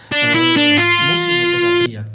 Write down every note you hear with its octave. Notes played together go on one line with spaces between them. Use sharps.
D4
E4
D4
F4